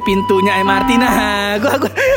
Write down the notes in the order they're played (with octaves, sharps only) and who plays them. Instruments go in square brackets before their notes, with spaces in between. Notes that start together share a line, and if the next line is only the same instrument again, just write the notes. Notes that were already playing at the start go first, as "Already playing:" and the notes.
[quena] B5
[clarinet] C4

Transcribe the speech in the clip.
pintunya MRT. Nah, gua gua,